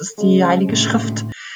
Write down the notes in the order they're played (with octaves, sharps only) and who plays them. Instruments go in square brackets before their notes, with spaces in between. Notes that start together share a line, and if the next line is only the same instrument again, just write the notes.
[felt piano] C#3 G#3
[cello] D2 [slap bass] A2 C3